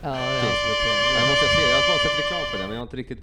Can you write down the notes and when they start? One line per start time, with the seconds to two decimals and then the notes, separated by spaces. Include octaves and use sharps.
0.19 D5 C6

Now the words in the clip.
Ja, det är han Fint. som är... Jag måste se, jag har bara sett reklam för den men jag har inte riktigt